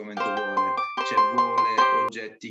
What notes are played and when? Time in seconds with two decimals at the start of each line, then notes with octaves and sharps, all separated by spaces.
0.17 G4 C5 F5
0.37 G5
0.57 C6
0.77 D6
0.97 G4 C5 C6
1.17 C6
1.38 C6
1.58 C6
1.78 G4 C5 C6